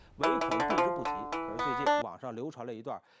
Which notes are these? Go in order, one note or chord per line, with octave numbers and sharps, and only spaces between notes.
E3
E3
E3
D3
E3
F3
D3
E3
B3
D4